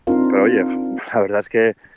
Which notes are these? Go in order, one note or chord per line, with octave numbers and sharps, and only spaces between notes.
C4 D4 D#4 F4 A#4 F5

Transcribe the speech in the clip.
pero oye, la verdad es que